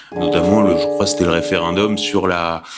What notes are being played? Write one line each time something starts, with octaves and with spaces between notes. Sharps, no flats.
D3 G#4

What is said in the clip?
Notamment, le, je crois, c'était le référendum sur la,